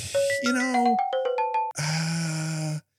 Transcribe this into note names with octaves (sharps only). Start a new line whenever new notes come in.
C#5
B6
F6
B6
F#5
F#5
G5
C5
B4
A5
A5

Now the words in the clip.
you know, uh,